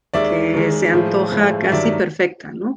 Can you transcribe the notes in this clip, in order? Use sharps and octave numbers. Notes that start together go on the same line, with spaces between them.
D#2 D#3 G#3 D5 E5
D#2 D#3 G#3
A2 F3 G#3
A2 F3 G#3
G2 D#3 F#3 D5 E5